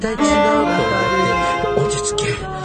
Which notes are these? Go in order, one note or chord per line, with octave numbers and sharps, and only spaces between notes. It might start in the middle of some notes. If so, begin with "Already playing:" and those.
D4
F4 C5
G#4